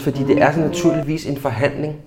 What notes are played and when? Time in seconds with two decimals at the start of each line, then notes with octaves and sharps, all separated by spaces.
0.13 C#3
0.25 D3
0.38 D#7
0.55 F#2
0.67 F3
0.84 E5